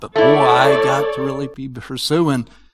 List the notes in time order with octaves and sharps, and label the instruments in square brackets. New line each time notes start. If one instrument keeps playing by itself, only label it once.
[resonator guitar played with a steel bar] A3 E4 [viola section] A4 C#5 D5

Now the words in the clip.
But boy, I got to really be pursuing